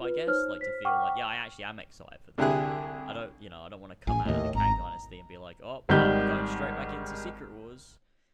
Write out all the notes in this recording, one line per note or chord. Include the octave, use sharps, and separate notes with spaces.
F4 B4
D#4 C5 C#5 F6
C5 B6
F#5 G5 C#6 D6 F6
C2 D3 E4 G4 G#4 F#6
A1 G#5
D#2 A2 D#5
G#1 A#5
G#1 D#3 G3 G6